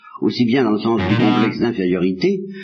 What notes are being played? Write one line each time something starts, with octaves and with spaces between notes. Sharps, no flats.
F#2
A#2
B2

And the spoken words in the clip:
aussi bien dans le sens du complexe d'infériorité